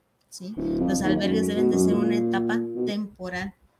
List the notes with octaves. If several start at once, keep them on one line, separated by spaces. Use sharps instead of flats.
D1
F2
D#2
F#2
B2
F#2
A#2
B2